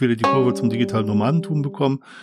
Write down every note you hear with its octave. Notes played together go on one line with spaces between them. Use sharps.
G3 C#4